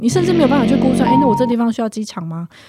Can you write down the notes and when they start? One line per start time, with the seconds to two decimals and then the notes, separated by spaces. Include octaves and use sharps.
0.11 F#1 C#2
1.07 A#5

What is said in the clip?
你甚至没有办法去估算，哎，那我这地方需要机场吗？